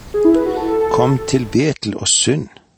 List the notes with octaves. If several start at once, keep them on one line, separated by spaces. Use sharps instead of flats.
G#4
E4
B4
F#4
A4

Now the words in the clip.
Kom til Betel og synd,